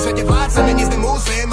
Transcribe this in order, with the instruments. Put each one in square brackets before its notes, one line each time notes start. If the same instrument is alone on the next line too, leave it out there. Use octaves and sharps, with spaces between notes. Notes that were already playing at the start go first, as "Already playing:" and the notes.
Already playing: [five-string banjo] D#4 G#4 C5
G#3 C4 F4 A#4 D5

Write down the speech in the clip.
světě pláce, není zde musím